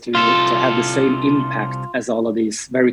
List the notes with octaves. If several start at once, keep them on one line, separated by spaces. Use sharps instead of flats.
C2 F4 A4